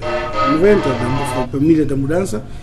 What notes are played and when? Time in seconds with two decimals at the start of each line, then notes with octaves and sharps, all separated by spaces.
0.02 A2
0.33 G2
0.63 G#2
0.79 A2
0.95 G#2
1.05 B2
1.15 C#3
1.25 B2